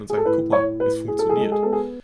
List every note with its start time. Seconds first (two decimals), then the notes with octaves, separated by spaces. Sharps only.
0.10 G#4
0.17 A4
0.25 A2 B4
0.53 A2 C#5
0.80 A2 B4
1.08 A2 G#4
1.19 A4
1.29 G#4
1.36 G#3 A4
1.52 G#4
1.63 B3 A4
1.73 G#4